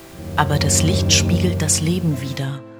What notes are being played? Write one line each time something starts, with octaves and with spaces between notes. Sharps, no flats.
F#1 D#2